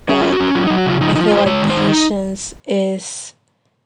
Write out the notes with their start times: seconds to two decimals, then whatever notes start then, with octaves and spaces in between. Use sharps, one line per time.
0.09 C#4 G#4
0.21 C#4 F4
0.32 F#4
0.40 C#4
0.55 F#3 F4
0.67 D#4
0.70 F#3
0.78 F#4
0.86 C#3 F4
1.01 F3 D#4
1.15 F3 D#4
1.24 F4
1.31 G#3
1.38 C5
1.46 G#3 C#5
1.62 D#3
1.70 C5
1.77 D#4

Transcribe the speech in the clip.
But I feel like patience is